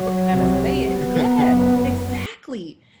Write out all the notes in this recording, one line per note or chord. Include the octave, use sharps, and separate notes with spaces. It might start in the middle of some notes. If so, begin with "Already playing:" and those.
Already playing: F#3
C2 C3
B3
F#1 F#2